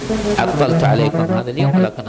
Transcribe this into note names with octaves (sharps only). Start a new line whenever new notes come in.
A3
G#3
F#3
D3
E3
C#3
D3
E3
F#3
C#3
F#3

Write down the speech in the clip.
عطلت عليكم هذا اليوم ولكن